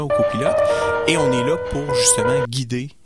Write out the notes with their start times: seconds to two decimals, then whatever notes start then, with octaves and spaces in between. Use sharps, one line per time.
0.10 D5
0.46 D#5
0.58 D5
0.70 A#4
0.82 A#4
1.18 B4
1.89 B4
2.19 A#4
2.25 B4